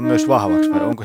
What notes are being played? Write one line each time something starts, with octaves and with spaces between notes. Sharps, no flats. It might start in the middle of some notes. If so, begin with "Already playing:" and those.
D#4
D#4
D4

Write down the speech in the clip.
myös vahvaksi vai onko